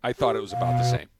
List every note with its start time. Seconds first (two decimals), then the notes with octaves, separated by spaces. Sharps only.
0.19 G4
0.51 B2 F5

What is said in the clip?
I thought it was about the same.